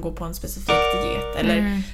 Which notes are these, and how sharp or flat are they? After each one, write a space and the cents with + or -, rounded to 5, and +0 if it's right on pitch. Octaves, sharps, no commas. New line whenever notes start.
A#4 +0 D5 +0 F#5 +0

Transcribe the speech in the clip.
går på en specifik diet. Eller